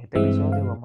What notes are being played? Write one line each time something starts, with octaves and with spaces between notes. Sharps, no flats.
G2 E3 G#3 C4 E5
F5